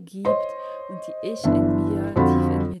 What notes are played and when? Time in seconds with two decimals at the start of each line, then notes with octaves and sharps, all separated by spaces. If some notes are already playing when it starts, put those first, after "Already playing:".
0.25 C5 C#5 D#5 C6
1.44 G1 E3 D4 E5
2.16 F2 D3 C4 F4 F#4 B5